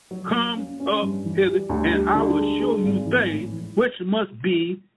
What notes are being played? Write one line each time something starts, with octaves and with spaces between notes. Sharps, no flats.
F#3
A#3
C#4
C#4
G2
E3
G3
D2
G3
D3
G#3
G#3
G#1
E3
A2
E3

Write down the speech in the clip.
Come up hither, and I will show you things which must be